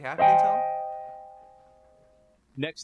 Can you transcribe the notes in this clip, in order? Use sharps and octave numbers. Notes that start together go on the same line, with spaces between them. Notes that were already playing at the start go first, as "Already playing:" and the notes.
C5 D#5 E5 G5 G#5